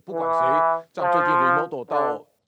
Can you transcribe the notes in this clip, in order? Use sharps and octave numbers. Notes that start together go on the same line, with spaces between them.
E3
F3
D3